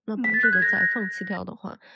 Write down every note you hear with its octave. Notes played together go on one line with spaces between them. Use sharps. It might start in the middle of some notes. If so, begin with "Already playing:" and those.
B6
A6
F#6
G#6
A#6